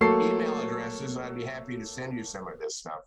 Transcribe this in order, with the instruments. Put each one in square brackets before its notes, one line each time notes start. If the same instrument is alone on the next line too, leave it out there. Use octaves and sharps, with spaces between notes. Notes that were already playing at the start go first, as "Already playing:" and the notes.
[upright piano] F#3 A3 A#3 A4 C#6 C7